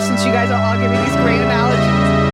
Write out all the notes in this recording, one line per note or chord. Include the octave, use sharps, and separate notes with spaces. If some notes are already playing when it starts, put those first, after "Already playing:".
Already playing: G2 G3 E5
E2 C#3 G3 E5
D#5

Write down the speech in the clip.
since you guys are all giving these great analogies.